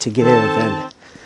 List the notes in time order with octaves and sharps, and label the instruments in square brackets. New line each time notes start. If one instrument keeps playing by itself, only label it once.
[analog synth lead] D#3 [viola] C4 [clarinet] A4 [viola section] A5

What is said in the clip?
to give and,